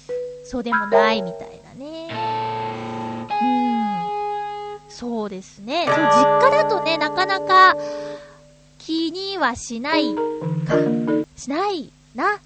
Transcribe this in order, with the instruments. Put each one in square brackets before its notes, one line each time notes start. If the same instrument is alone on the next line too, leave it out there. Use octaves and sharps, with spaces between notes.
[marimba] B4
B5 E6 F6 G6 G#6
A#4 C#5 E5 G5 A5 A#5
[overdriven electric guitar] A#2 A4
G#4
[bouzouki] D3 G#3 D4
[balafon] D#4 G#4 D5 B5
A#4 A#5
D3 E3
D4 F4 A#4 D5 D#5
A#3
D#4 A4 D5